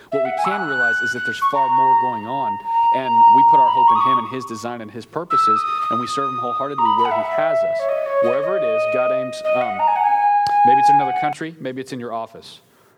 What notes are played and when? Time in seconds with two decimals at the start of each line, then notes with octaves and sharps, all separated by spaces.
0.11 E5
0.25 F#5
0.38 G#5
0.45 E6
0.51 F#6
1.16 F#6
1.41 C#6
1.54 A#5
2.71 A#5
3.65 B5
3.75 A#5
3.88 C#6
3.95 D#6
4.01 C#6
5.30 E6
5.56 D#6
5.82 D#6
6.78 A#5
6.85 B5
6.98 B5
7.05 F#5
7.11 E5
7.24 E5
7.79 C#5
7.89 D#5
8.06 C#5
8.24 D#5
8.33 C#5
8.43 D#5
9.44 D#5
9.61 F#5
9.79 A#5
9.87 G#5
9.96 F#5
10.03 G#5
10.99 F#5